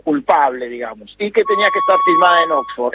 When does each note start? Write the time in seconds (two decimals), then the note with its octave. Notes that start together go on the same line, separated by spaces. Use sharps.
1.46 C#6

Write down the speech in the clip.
culpable, digamos, y que tenía que estar filmada en Oxford.